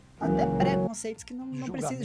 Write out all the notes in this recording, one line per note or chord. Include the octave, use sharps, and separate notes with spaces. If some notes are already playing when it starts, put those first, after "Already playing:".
C#2 C#3 E3 F#3 A#3
F#3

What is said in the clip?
até preconceitos que não, não precisam.